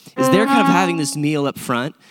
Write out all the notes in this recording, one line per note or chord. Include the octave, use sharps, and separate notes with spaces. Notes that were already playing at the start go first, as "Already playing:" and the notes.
C4
C#4